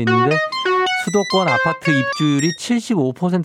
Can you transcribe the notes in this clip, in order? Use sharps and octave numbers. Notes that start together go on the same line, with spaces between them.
F#4
D#5
C6
F#4
F#5
B6
C6
C5
C#5
D6
A#6